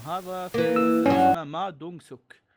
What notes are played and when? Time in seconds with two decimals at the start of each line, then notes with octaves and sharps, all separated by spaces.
0.54 E3 A#3
0.76 E6
1.06 G2 F#3 C#4